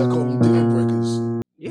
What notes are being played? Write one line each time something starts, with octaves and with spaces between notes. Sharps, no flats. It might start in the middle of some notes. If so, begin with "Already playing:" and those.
Already playing: B2
A#2